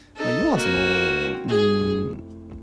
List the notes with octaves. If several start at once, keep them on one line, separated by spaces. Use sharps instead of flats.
D#4 A4
A#3 F#4
G#4